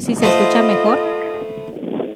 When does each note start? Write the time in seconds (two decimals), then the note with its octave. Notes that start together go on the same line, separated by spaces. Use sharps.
0.22 A3 B3 F4 C5 D#5